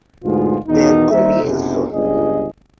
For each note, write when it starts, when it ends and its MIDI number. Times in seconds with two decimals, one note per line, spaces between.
0.24 0.57 38
0.24 0.57 44
0.24 0.57 47
0.24 0.57 56
0.24 0.57 65
0.68 1.06 40
0.68 1.06 47
0.68 1.06 51
0.68 1.06 63
1.10 1.42 39
1.10 1.42 55
1.10 1.42 63
1.10 1.42 72
1.10 1.42 76
1.43 1.85 30
1.43 1.85 35
1.43 1.85 42
1.43 1.85 48
1.92 2.46 31
1.92 2.46 37
1.92 2.46 68
1.92 2.46 75